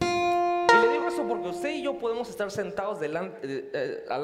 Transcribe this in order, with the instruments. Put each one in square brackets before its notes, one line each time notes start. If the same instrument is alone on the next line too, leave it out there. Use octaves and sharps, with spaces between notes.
[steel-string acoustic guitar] F4
[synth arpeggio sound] A#4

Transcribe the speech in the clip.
Y le digo eso porque usted y yo podemos estar sentados delante, eh, eh, al